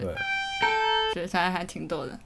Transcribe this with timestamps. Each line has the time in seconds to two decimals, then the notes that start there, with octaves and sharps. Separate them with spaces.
0.17 G5
0.62 A4 A#5 G6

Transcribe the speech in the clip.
对，所以才还挺逗的。